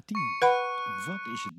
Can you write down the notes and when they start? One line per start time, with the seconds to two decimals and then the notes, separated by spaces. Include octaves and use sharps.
0.15 C#6 C#7
0.42 B4 F#5 B5 F#6